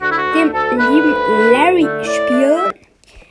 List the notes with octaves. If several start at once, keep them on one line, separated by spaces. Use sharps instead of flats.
D2 F#4
E4
F#4
D3 A3
D2 A4
D3 A3 B4
D2
D3 A3
D2
D3 A3
A2 D5
A3 D4
E5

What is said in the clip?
dem lieben Larry spielen.